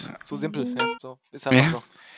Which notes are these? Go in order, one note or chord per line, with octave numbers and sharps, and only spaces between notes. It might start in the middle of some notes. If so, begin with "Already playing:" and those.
G#3
B3
A#4